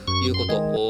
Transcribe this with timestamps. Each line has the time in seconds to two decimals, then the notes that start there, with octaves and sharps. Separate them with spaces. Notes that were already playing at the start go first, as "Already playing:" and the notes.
0.08 F#2 C#6
0.34 C6
0.49 D#3 G#3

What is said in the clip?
いうこと、